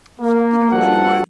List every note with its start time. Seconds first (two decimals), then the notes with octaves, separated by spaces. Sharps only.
0.20 A#3
0.71 G2 F3 F#4 A4 F#5